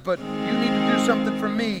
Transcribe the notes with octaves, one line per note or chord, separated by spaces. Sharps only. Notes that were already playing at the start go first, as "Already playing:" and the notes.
D#3 G#3 C4